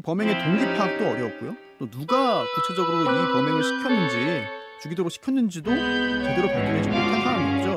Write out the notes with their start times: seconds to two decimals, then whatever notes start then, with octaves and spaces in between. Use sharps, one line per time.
0.19 F3 C4 E4
0.54 C#4 D#4 G4
2.09 B4 E6
3.06 C4 D6 F#6
3.60 G6
3.89 A4 C#5
5.65 C2 G#3 B3 B5 G6
6.19 C#5 G5
6.54 G#1 G2 B2 E3 G#3 C#4
6.88 D2 F3 F4 F#4 F5 D6
7.32 G2 C#4 G#4